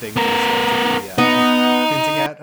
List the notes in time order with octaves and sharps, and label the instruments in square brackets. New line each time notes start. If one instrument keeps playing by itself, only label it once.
[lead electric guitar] B3 A#4
[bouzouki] B3 [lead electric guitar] D#4